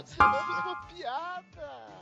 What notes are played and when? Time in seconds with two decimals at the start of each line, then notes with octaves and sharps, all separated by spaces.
0.20 G#5 C6 D6 D#6 F6